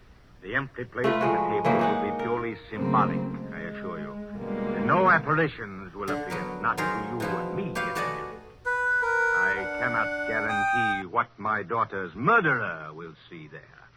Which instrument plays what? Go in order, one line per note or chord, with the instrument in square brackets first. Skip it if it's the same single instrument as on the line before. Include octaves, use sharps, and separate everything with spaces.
[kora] A3 F4 B4
F3 G#3 F#4
E3 F#3 A#3 D#4
G#3 D#4 F#5
A#4
[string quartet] C#3 F#3 A3 A#3 C4
G#3
B2 D3 G3 G#3 A#3
[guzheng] D3
F#3 B3 A#4
D#3 F#3 F4 G#4 A#4 C5
B2 F3 E4
G4 B4 C#5 F5
A3 F#4 D5 D#5 F#5 G#5
[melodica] B4
A#4 B4
D4 F#5
G5 D#6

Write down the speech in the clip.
The empty place at the table will be purely symbolic, I assure you. And no apparitions will appear, not to you and me, at any rate. I cannot guarantee what my daughter's murderer will see there.